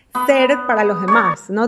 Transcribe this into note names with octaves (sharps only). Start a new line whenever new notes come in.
B3
C#5 D5